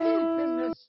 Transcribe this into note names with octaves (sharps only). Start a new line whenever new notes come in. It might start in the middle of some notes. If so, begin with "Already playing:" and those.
Already playing: E4